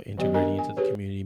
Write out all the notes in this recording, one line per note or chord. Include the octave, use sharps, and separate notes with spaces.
D#3 F#3 B3 G4 D#5
B3 D4 A#4 D#5 G#5
G#5
G4 G#4 B4 C#5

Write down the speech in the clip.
integrating into the community